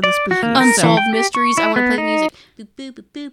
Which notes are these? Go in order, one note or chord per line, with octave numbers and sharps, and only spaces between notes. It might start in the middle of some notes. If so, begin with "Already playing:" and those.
D5
F#4
A#3
A#4
E3
G5
G4
C#6
E4
B3
D#4